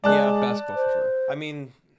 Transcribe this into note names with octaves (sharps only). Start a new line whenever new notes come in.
G#3 D5 A5 F#6
C5